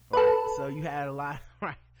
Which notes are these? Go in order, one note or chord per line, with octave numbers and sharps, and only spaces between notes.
A4 B4